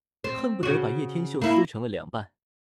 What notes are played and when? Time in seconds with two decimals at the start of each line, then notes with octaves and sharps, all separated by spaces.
0.24 C4
0.63 C#3 F#4
1.41 A#3 E4